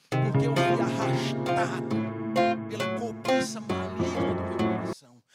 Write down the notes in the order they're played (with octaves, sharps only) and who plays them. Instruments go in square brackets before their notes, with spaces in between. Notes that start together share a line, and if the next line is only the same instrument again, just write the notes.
[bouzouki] C3 [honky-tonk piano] D#3
[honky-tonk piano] C#3
[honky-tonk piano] C3 [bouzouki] F3 C4 F4
[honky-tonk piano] A#2
[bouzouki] C3
F3 C4 F4
[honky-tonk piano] A2 [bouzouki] F#3
[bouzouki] C4 F4
F#3
C4 F4
[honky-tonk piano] F#2 [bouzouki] F#3
[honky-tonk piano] F2
[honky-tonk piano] F2 [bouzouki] A#3 C#4
[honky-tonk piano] F#2
[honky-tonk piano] A2 [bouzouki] F#3